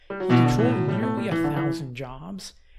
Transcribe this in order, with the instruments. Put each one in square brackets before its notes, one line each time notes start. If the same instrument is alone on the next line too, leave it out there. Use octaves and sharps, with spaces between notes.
[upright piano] G3
F#3
[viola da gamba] B2 [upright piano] E3
[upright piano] D3
[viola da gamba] A2 [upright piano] E3
[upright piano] F#3
G3
A3
G3
E3
D3
E3